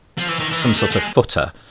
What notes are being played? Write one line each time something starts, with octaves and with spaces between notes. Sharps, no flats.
F3
E3
D#3
E3
D#3
A3
G#3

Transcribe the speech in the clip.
some sort of footer